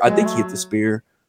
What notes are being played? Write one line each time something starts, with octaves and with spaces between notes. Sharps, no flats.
F#3 G#3
A3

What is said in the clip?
I think he hit the spear.